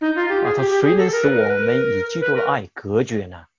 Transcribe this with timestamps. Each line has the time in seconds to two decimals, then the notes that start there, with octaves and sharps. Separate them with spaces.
0.01 D#4
0.16 F4
0.29 G4
0.43 G#4
0.57 G4
0.70 G4
0.84 G#4
0.98 A4
1.12 A#4
1.24 B4
1.37 A#4
1.50 B4
1.62 A#4
2.21 B4
2.35 A#4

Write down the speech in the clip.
啊，他说：“谁能使我们以基督的爱隔绝呢？